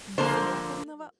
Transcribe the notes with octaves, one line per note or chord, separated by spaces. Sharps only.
D3 F3 A#3 C5